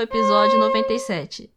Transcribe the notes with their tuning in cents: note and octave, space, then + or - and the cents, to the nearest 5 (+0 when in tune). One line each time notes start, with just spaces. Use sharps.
C5 +40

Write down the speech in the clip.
episódio 97.